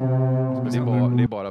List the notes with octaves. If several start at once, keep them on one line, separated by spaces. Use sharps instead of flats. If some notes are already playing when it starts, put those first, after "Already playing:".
Already playing: C3
B2